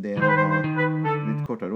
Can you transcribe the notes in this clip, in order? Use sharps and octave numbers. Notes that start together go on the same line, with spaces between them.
E3
D#3 C5
B4
C5
C5
D#3
B4
D3 A4